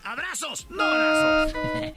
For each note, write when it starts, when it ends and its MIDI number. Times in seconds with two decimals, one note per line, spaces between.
0.80 1.47 63
0.80 1.44 77
0.80 1.44 87
0.80 1.44 89
1.54 1.87 63
1.54 1.79 71